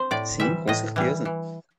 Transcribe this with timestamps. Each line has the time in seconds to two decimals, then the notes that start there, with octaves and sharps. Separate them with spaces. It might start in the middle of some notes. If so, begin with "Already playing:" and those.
Already playing: C4 C5
0.11 A2 D5
0.40 E3 G3 E5
0.68 A2 D#5
0.96 E3 G3
1.25 E3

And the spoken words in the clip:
Sim, com certeza.